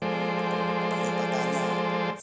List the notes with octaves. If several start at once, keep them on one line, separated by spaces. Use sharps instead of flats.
F3 G#3 A4 C5 D5